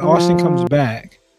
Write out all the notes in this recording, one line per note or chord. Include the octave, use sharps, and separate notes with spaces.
F3
F#3
F3